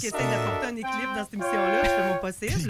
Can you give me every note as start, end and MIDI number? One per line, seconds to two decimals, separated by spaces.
0.13 0.66 62
0.13 0.66 66
0.13 0.66 69
0.13 0.66 70
0.13 0.66 75
0.13 0.66 76
0.83 1.19 60
0.83 1.19 72
0.83 1.19 79
1.41 2.22 65
1.41 2.22 73
1.41 2.22 79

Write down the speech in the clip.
qui essaie euh, d'apporter un équilibre dans cette émission-là. Je fais mon possible.